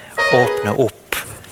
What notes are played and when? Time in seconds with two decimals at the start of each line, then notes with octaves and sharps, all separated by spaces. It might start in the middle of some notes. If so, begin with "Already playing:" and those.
0.18 A#4 C#5 D#5
0.32 A#4
0.43 G#4 B4